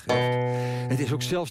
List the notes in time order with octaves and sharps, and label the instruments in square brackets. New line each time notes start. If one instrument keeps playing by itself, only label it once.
[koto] B2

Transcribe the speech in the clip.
geeft. Het is ook zelfs